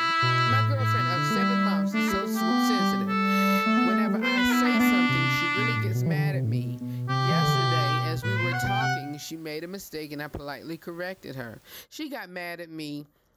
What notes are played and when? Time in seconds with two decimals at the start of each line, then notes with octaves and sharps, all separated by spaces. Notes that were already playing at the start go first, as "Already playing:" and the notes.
Already playing: E4
0.22 B2
0.50 A2
0.79 A2 E4
0.99 B2
1.17 D3
1.31 A3
1.36 G3
1.94 A3 D4
2.08 G3 E4
2.22 A3
2.36 A3 G4
2.50 B3
2.79 G3
3.08 A4
3.66 A3
3.77 B3
3.89 A3
4.08 G3
4.14 A3
4.23 B3 C5
4.37 B4
4.52 E4
4.66 D4
4.74 A3
4.80 B3 D4
5.09 C3
5.57 B2
5.75 A2
5.95 B2
6.06 E3
6.13 D3
6.33 C3
6.44 A2
6.52 B2
6.81 B2
7.09 C3 G4
7.31 E3
7.42 D3
7.55 C3
7.67 B2
8.23 A2 B4
8.38 B2 C5
8.53 F#5
8.62 B2 G5
8.80 C3 F#5